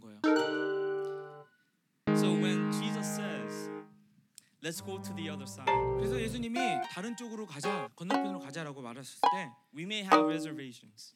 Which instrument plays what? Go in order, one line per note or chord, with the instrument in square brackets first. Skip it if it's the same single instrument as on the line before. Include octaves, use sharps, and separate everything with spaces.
[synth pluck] D#4 A4 A#4
[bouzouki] D3 G4 [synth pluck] F#6
[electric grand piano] D#3 G#3
[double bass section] G#2 G3
[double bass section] A#1 B2 D3 [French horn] G4 [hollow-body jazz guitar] C5 D5 A5 [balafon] A#5
[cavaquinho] F4 F#5
G5 A#5
G#4 C5 C#5 G5
[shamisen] C#4 F#4
G#5 B5
D#3 D#4 D5